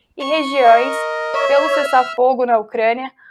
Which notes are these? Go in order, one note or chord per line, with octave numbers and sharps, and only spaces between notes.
C#6
A#4 D#5
C#5 E5
E6 F6